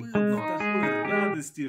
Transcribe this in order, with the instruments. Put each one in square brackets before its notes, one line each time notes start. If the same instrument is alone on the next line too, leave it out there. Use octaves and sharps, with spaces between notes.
[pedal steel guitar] G#3
D#4
G#3 G#4
D#4
G#3 G4